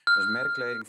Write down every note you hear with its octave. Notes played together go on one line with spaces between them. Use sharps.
F6